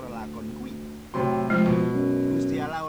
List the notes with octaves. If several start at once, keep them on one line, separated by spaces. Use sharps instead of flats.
D2
A2 C3 F#3 C6
F3 G#3
B2
F#2